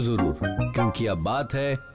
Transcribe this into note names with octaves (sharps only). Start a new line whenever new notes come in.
A#3 C#4 F#4 G4 A#4 F5
E2 G2 D4 D#5 F#5 G6
B1 B2 D#4 D#6 E7
C#5 F5 G5 A5 C6 D6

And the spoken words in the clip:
ज़रूर, क्योंकि अब बात है